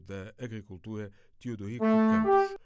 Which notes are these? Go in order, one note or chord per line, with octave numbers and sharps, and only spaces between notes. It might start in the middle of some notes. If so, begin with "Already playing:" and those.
A3
G4